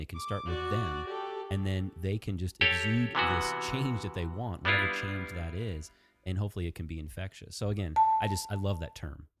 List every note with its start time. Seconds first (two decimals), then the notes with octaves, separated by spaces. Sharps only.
0.15 D6
0.46 F#4 D5
1.07 G4 A4
2.61 G4 A4 C#5
3.15 C3 E3 B3 F#4
4.65 G3 B3 D4 E4 F4
7.96 A5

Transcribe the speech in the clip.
It can start with them and then they can just exude this change that they want, whatever change that is, and hopefully it can be infectious. So again, I just I love that term.